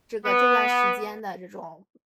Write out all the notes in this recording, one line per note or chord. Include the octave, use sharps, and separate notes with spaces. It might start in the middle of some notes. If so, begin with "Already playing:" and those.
B3